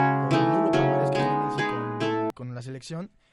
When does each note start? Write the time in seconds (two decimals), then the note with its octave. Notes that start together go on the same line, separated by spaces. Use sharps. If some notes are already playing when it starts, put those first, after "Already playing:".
Already playing: C#3 G#3 C#4 F#4 G#4
0.31 E3 A3 D#4
0.73 C#3 F#3 C#4
1.15 G#3 B3 D#4
1.58 G#3 D#4 G#4 B4
2.00 A3 E4 A4